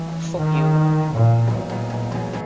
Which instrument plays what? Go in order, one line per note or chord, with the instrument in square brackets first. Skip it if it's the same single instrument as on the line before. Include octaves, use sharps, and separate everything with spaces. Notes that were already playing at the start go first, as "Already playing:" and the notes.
Already playing: [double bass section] E3
D#3
A#2
A#2